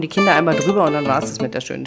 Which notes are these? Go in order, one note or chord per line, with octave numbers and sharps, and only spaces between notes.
D4 D5
G4
A3 C5
G4
G4 A4
A2
A2
A3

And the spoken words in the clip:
die Kinder einmal drüber und dann war es das mit der schönen